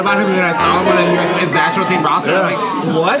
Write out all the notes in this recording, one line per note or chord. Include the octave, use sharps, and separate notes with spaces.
C5 G#5 F6
F2 D6
E4 F4 C#5 D#5 A#5
A5 D#6 B6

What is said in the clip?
about him and then I saw him on the U.S. men's national team roster. I was like, what?